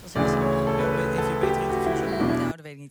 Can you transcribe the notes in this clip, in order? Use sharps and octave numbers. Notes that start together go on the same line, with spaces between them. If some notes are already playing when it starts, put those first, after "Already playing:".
D2 C#3 E3 D5
C#5
A4
B4
B4
A4
G4
F#4
E4
F#4
E4
E2 B2 D4
E4